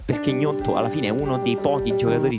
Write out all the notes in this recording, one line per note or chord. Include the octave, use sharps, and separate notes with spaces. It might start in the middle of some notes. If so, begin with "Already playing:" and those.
D4
G3
G3
G4
G3
G4
G3
G4
G3
G3
G3
G3
D#3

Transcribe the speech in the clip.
perché Gnonto alla fine è uno dei pochi giocatori